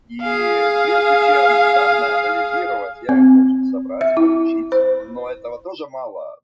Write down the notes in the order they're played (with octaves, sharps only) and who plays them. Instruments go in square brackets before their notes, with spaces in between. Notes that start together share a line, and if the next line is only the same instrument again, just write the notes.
[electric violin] G#4 F5
[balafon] C4
E5
E4
C5